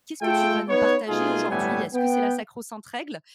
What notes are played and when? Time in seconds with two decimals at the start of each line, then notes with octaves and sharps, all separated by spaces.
0.22 A3 F4 G#4 A4 G5
0.69 B3 D#4 B4 C#5
1.08 B2 A3 D#4 F4 G#4
1.49 G1 A2 G3 A3 B3 G#5
1.94 B3 G5